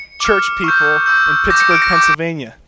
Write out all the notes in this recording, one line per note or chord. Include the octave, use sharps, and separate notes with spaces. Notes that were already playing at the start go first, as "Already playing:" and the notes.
Already playing: C#7
D6 F6
C#6 E6 G6
C#6 E6 G6
D6 G6 A#6
C#7
D7
A#6
D6 G6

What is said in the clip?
church people in Pittsburgh, Pennsylvania,